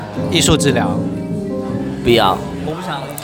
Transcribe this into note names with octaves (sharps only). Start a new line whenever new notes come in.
G1 F2 D#3 G#3 C4
C#4
G1 F2 D#3 G#3 C4
A#3
C4
A#1 G#2 D#3 G3 C#4
D#4
A#1 G#2 D#3 G3
C4
C2 C3 D#3 C#4
C2 C3 D#3 F4
G#4
A#4
F2 C#3 G#3